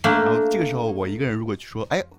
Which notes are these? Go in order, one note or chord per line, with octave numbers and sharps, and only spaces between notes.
A3 A#3 D4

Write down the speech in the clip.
然后这个时候我一个人如果去说，哎，